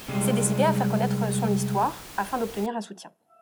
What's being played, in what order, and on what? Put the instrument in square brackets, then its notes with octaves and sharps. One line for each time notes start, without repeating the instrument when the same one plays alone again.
[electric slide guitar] C3 G3 G#3